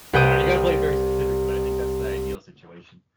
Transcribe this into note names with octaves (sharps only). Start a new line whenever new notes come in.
C2 B4 G5 D#6